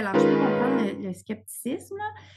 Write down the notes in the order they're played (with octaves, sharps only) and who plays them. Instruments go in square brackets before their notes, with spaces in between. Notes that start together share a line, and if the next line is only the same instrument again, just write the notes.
[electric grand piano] D#3 G#3 C#4 F4 A#4 B4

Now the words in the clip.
Alors, je peux comprendre le, scepticisme,